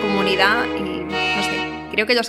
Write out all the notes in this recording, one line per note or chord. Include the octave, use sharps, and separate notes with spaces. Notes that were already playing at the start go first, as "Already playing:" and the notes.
Already playing: D#2 D#3 G#4 B4
F#4 A#4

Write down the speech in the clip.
comunidad y, no sé, creo que los